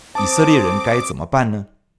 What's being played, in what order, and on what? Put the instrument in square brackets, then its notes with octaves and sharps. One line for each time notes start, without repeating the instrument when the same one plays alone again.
[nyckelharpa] C4 [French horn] C5 [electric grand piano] A5 D#6 [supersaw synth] D6